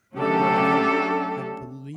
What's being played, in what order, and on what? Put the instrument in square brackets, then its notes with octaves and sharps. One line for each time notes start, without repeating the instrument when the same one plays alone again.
[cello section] F#3 A3 C#4 D4 G4 A4